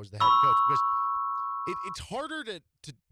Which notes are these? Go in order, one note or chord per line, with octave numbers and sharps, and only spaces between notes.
B5 C#6 E6